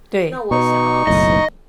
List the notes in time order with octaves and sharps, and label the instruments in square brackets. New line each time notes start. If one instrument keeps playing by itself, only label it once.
[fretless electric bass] B2 [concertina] D#4 C#6
[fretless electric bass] F#1 B1 A2 [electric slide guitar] D#5